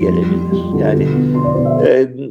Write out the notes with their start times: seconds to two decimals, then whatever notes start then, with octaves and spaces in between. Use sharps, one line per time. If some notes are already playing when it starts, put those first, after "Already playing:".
Already playing: F2 C6
0.11 G3
0.31 G3
0.52 G3
0.73 D3
0.93 B2
1.13 B3
1.34 B2 C6
1.44 D5
1.54 B2 C5
1.65 E5